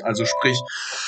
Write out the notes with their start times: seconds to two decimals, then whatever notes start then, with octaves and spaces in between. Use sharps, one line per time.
0.14 C5
0.20 D5
0.25 E5
0.31 B5
0.37 C6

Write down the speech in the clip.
Also sprich,